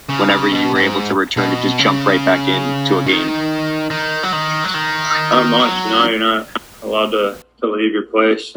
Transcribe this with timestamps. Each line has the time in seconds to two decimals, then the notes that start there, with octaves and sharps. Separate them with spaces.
0.10 C#3
0.52 B2
0.75 B2
0.81 G#2
1.37 B2
1.80 C#3
3.06 D#3
3.90 D#3
4.23 F#3
4.33 D#3
4.64 F#3
4.74 D#3
5.60 F#3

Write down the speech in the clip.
whenever you were able to return to just jump right back into a game? Not much. You know, you're not allowed to, to leave your place.